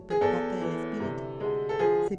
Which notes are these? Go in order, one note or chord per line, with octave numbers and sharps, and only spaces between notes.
G#4
E2 A4
E3
C3
G#3
A4
F3 G#4